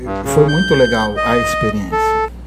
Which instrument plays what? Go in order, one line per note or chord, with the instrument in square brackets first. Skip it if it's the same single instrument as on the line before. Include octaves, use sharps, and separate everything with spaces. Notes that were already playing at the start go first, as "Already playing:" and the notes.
[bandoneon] G2
C#3
G6
D#5
A4